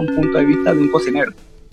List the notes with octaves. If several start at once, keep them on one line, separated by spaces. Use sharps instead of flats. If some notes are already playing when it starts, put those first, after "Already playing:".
Already playing: B4
C#4
F#4
C#4
F#4
F#4
F#4
F#4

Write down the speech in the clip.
un punto de vista de un cocinero,